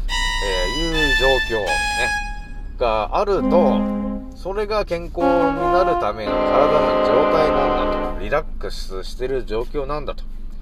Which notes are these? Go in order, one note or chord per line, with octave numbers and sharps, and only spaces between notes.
A#5 B5
B5
A5 A6
G#5
G#3 C4
C#4
F4
B2 D3 G#3 C4 D4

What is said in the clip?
えいう状況、ね、があると、それが健康になるための体の状態なんだと。リラックスしてる状況なんだと。